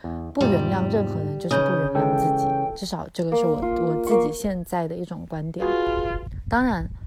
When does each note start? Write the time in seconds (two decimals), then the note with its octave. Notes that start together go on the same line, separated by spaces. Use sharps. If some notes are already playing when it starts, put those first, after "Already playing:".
0.04 E2
0.41 E2 G#2 C3 F3 G3 D#4
1.51 C#3 D#4 B4 D#6 G6
1.95 E3 G#3 C#4 A4 G5
3.32 A#3
3.62 F4
4.07 A#3 C#6
5.62 F4 F#4 G#4 B4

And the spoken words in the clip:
不原谅任何人，就是不原谅自己。至少这个是我我自己现在的一种观点。当然。